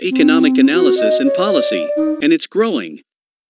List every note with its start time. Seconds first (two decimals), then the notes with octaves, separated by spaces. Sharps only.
0.10 C4
0.73 F#4
0.97 D#5
1.25 C#5
1.46 D5
1.97 D#4